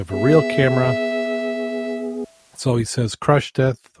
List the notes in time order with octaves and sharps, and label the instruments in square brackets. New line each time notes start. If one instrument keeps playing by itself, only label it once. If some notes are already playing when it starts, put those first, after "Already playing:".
[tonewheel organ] B3 G#4 [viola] E5